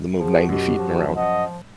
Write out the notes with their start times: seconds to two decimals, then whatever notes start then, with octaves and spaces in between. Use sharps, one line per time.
0.19 F3 F#4 G#4
0.49 F#2 B2 G4
0.78 F3
1.15 F3 D#5 F#5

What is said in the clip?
to move 90 feet in a round